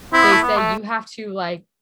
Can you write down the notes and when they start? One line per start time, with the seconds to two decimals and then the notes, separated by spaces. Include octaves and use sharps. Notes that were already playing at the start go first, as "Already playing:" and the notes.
0.13 C4 E4
0.22 B3
0.33 A3
0.43 B3
0.57 A3